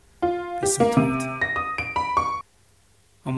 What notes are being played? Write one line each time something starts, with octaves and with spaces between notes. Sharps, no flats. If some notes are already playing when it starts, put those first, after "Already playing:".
F4
G4
A#3
C3
A#6
D#6
D7
B5
C#6